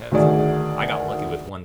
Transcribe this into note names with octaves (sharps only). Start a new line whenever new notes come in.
D2 D#3 G#4 D5